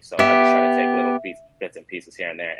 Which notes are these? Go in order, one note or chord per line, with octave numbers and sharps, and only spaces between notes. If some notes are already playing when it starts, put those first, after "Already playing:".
B3 G4 E5